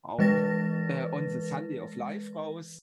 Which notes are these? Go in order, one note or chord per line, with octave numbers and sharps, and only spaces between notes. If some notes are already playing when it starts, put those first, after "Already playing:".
E3 G#3 B4 A6 A#6